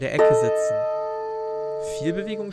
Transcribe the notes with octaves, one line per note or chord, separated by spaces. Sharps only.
A4 D#5